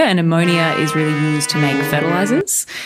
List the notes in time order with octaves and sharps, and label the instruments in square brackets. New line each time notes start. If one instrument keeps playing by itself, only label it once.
[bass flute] F3
E3
[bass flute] D#3 [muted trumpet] C4
[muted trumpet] B3
[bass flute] D3 [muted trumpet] B3
[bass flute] C#3
D#3
D3
[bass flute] D3 [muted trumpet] D4
[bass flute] D#3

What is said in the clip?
And ammonia is really used to make fertilizers